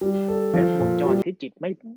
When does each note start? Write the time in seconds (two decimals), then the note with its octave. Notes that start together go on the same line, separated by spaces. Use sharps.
0.01 G3
0.28 A4
0.54 F3
0.80 A#2
1.06 G3